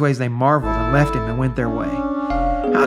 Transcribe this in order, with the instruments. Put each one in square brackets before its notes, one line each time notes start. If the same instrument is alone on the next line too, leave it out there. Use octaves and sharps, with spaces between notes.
[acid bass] G#1 [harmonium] E4 A4 A5
[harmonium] C#4 D4
[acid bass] F1 [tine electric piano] F5
[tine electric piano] B3 G#4 [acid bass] C4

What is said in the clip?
ways, they marveled and left him and went their way. How